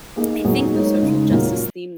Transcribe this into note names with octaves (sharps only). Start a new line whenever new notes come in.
A#3 D#4 G#4 D#5
A#2 F#3 B3 D#4 G#4
G#3 D#4 A#4 C#5
C#3 G#3 D#4
A#2 F#3 C#4 F4 A#4